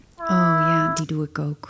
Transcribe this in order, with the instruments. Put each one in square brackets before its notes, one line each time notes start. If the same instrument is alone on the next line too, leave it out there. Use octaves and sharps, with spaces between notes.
[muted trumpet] E4